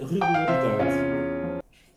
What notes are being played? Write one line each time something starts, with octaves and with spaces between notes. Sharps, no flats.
G5
F5
C3 C5 E5
E2 C#4 F4
E2
F3